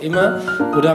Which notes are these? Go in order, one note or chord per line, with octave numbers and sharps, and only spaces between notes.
F#6
F#3 F6
F6
A#3 D4 F4 A#4
D#6